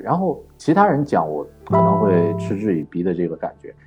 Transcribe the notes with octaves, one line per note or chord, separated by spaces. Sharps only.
G#2 F3 G4 E5 B5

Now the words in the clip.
然后其他人讲，我可能会嗤之以鼻的这个感觉。